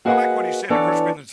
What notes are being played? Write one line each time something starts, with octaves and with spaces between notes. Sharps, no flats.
A#3 F#4 G#4 B4 D#5 F#5
E3 B3 D4 A4 C#5 D5